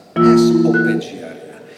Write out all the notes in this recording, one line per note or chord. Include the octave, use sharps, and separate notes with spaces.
E3 A#3 F4 E6
A#3
E4
F#6